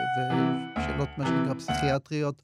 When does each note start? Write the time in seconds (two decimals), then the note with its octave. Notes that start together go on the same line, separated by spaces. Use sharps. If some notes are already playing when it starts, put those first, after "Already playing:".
Already playing: F#5
0.30 C3 E3
0.76 D2
1.22 C3 E3
1.68 D2 F#5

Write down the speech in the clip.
ושאלות, מה שנקרא, פסיכיאטריות.